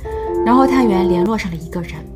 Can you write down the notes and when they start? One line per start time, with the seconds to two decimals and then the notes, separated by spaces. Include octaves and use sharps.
0.05 A#3 A4
0.27 F3
0.49 F3
0.72 A#3
0.93 A3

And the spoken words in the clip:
然后探员联络上了一个人，